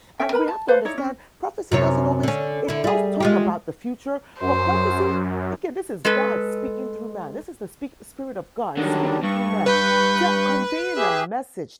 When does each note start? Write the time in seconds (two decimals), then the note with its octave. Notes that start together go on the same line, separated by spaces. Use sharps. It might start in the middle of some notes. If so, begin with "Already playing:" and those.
0.19 C#4 A4 E5 G5
0.33 A#4 B4 A#5 B5
0.48 A5
0.68 A4 B4 C5 F5
0.85 D#4 E4 C#5 D5
0.98 C#4
1.72 F#2 C3 C#5
2.23 D3 C#4
2.68 D3 E4
2.84 G3 G#4
3.20 G#3 F4 G4
4.41 F#2 C5
6.05 G#3 A4 B4
8.78 D3 D#3 F#3 G3 D4
9.23 G2 C#6
9.66 B4 B5 G6
10.97 G4 G#4 E5